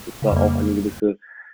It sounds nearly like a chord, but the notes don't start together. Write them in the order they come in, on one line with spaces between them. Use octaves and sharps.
C#3 G3 F2 A#3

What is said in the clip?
ist da auch eine gewisse